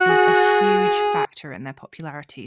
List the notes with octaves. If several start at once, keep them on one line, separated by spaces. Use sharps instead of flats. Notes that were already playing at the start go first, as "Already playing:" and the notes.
Already playing: F#4
G#4